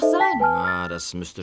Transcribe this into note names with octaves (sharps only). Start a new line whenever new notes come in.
D#4 A4 C5 D#5 E5
G5 A5 B6
B4 G#5 A5 F6
F6 A6